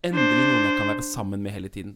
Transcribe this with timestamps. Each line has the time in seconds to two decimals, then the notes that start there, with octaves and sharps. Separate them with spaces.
0.13 D4 C5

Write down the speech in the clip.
Endelig noen jeg kan være sammen med hele tiden.